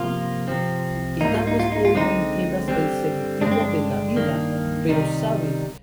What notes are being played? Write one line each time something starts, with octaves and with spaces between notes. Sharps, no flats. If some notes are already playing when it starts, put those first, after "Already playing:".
Already playing: C3 F3 A#3 F4
C3 F3 C4
G#2 G3 A#3 D#4
F4
D#4
F4
D#4
F4
D3 G#3 C4 D#4
D3 G3 C4
G2 D3 G#3 C4 D4
C4
D4
G2 D#3 A#3
C3 D#3 G3 D#4